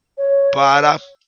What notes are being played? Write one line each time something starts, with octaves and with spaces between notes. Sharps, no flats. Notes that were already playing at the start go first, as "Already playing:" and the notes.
C#5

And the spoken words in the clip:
para